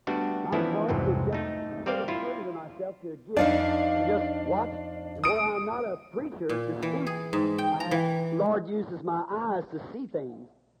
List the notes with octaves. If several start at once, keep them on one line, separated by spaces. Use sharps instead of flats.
G3 A3 B3 D4 F#4
E3 F3 B3 C#4 D4 E4
C2 F2 G#2 E3 F#3 C4
A3 D#4
G3 C4 A#4 D5 F5
E4 F4
F2 D4 D#4 D5 F5
D#6 D7
A#2
E3
G#4
G#2
G5
A#5
E3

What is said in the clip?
my part is just surrender myself to a gift and just watch And where I'm not a preacher to speak, I, Lord uses my eyes to see things.